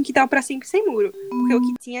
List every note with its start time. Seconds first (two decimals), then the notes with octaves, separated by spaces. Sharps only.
1.14 G4
1.32 B3